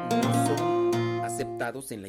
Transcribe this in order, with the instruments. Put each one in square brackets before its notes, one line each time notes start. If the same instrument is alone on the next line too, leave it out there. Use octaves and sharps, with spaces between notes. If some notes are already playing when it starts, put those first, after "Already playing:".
Already playing: [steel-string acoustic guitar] F3 D#4
A#3
A#2 C4
C#4
D#4
F3 F4
A#2 F4